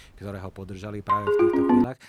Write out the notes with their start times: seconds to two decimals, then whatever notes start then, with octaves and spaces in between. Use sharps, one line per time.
1.10 C6
1.27 G#4
1.39 F4
1.53 C#4
1.69 B3